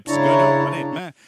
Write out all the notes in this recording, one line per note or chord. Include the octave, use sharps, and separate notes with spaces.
C#3 D4 E4 C#5 A5 A#5